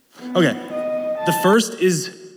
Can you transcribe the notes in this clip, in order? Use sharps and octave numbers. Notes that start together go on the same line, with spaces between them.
B3
D#5
A5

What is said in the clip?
Okay, the first is